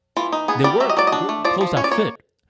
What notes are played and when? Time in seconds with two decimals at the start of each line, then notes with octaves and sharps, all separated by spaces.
0.16 E3 F4
0.32 D#4
0.48 B3 G#4
0.64 G3 D5
0.80 F#3 E5
0.89 D#5
0.97 F#3 D5
1.07 D#5
1.12 D4
1.29 A3
1.44 F3 D5
1.61 F3
1.77 C#4 C#5
1.84 D5
1.91 A#3 C#5